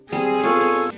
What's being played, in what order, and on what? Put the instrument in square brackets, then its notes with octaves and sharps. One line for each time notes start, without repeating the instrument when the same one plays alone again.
[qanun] G3 C4 [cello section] G#4
[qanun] F4 [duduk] A4 [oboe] C#5